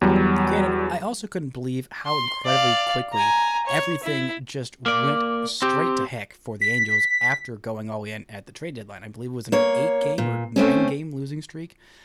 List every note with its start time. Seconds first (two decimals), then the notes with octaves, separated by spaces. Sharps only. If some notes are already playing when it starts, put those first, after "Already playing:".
0.01 E2 F#3 G3
2.06 C6
2.45 D5 F5
3.13 G#5 A#5
3.67 C#5
4.03 E4
4.86 A#3 D5
5.62 C4 G4
6.61 B6
9.52 A#3 C#5
10.18 A#2
10.56 A3 C4 C#4